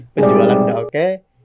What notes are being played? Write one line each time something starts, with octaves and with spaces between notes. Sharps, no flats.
G#2 C3 G3 G4 G#4 D5